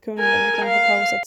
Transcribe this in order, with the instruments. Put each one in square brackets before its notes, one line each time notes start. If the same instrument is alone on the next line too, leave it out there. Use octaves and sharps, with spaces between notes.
[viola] A#4 G#5
F5